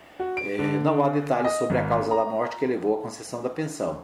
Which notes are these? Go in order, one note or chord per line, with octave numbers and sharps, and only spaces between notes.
F#4
D7
D3
D#5
G#1
A#5